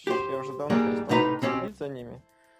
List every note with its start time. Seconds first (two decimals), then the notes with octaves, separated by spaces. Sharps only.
0.07 G4 C5
0.70 G#2 G3 G#3 A#3
1.09 A2 C3 D#4 B4 A#5
1.42 B2 C4 C#4 G4